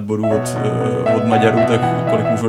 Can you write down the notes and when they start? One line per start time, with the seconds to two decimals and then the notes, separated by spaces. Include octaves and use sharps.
0.23 E5
0.30 B2 C#5
0.56 B2
0.81 B3
1.06 B3 E5
1.31 B2 F#5
1.57 B2 E5
1.82 E3 F#5
2.07 E3 E5
2.25 E5